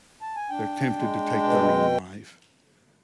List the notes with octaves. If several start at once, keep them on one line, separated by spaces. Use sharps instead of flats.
A5
G#5
D4 G5
G#3
B2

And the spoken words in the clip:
they're tempted to take their own life.